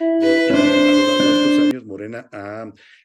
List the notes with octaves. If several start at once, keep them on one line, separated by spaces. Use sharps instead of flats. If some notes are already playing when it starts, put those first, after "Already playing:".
Already playing: E4
B4
C#4
D4 C5
D4